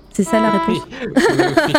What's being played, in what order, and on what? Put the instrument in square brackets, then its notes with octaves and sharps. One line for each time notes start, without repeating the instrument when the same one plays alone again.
[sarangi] E4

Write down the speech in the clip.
C'est ça la réponse